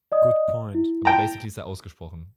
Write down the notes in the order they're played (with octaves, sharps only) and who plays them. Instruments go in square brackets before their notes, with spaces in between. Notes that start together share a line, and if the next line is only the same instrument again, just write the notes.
[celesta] D5 D#5 D#6
E4
[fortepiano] G5 A5 A#5